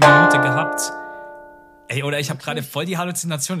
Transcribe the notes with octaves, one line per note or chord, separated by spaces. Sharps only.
D3 F3 G#3 D4